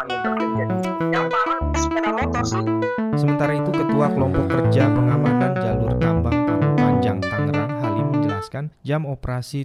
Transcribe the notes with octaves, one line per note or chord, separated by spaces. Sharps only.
F#4
A3
E4
A2
F#3
E4
E3
B4
B4
E4
D2
E4
E4
A3
E2
A2
A2
E4
B4
A3
D3
D4
D4
D3
E4
A3
F#3
F#2
E3
E3
A2
D4
B2
D3
B3
F#3
F#3
B1
B1
E3
E2
D4
E3
D3
B3
F#2
F#2
D5
D3
D4
D4
E4
D3
D4
A4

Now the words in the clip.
hanya tergenjat gitu. Yang parah itu sepeda motor sih Sementara itu, Ketua Kelompok Kerja Pengamanan Jalur Tambang Parung Panjang Tangerang Halim menjelaskan jam operasi